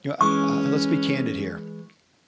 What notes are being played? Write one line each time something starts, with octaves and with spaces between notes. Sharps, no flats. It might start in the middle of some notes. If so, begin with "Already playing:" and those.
E3 G#3 C#4 C#6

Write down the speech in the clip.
You know, uh, let's be candid here.